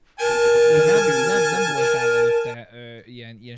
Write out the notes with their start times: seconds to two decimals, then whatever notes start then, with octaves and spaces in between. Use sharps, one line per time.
0.20 A#4 G#5 A5
1.77 A#4